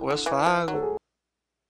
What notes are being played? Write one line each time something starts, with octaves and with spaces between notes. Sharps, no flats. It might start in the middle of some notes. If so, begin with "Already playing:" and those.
Already playing: E4
D3
E3
E3
F#3
A4
G#4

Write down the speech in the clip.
Wells Fargo.